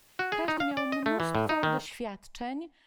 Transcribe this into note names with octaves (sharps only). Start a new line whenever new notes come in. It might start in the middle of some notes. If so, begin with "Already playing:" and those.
F#4
G#4
D#4
F5
D5
D#5
A3
E3
A2
D#4
D#3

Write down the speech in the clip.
Każdy miał mnóstwo doświadczeń,